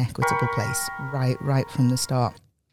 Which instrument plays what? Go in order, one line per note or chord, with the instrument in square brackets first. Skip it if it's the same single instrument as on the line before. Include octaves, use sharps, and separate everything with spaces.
[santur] A#4 G5 B5 C#6